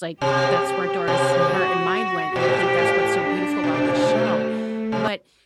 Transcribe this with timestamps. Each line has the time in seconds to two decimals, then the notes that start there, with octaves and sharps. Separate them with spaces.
0.21 C3 G4
1.08 C3
1.50 F#4
2.36 B2 G4
2.48 A2
2.60 B2
2.78 A2
2.99 A2
3.21 D4
3.64 B2
3.74 B2
3.85 A2
3.96 B2
4.01 C3
4.06 B2 A3
4.92 C3